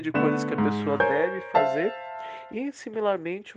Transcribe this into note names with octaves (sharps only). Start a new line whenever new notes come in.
D3 A3 B3 E7
G#2
A#4 C5 C#5 G#5 G6
C5 E5 F5 A5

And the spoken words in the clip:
de coisas que a pessoa deve fazer e, similarmente,